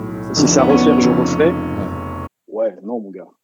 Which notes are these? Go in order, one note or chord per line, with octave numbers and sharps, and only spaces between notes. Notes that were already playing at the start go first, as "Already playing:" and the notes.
Already playing: B1 A2
F1 F2 D3
B3
C#4
F1 F2 C#3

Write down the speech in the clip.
Et si ça refaire, je referai. Ouais. Ouais, non, mon gars.